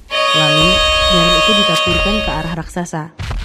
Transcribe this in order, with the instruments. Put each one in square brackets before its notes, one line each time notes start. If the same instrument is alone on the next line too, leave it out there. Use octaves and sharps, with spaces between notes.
[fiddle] C#5 D#5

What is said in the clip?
Lalu garam itu ditaburkan ke arah raksasa.